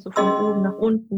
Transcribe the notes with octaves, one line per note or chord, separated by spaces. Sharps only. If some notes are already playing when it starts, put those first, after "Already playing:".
C#4 G#4 D#5 C6 E6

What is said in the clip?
so von oben nach unten